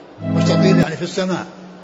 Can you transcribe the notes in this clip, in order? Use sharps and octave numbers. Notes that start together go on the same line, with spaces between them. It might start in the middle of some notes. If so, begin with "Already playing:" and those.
G#2 E3 G#3 C4 E5